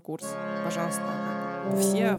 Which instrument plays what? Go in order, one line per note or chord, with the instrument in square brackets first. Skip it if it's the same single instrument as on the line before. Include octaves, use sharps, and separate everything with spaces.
[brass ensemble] C#3 F3 [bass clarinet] G#3 [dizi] C#5
[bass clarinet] C3 [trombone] G3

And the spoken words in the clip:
курс. Пожалуйста, как бы все,